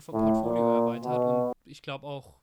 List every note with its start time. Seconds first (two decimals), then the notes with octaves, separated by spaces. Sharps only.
0.13 A2
0.44 A#2
1.04 B2